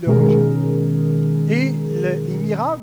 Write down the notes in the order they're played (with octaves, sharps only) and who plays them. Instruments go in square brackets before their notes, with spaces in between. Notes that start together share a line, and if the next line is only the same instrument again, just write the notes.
[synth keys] B2 D#3 G#3 C#4 G#4 A#4